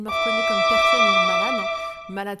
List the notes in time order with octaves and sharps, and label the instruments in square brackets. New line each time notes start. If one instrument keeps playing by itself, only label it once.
[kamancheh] E5 D6